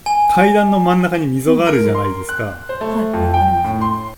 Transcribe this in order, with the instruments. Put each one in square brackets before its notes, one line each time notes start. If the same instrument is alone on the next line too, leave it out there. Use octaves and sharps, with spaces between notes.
[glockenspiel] G#5
[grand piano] A#4
C6
F#6
C5
A3
F2
G5
A2
C6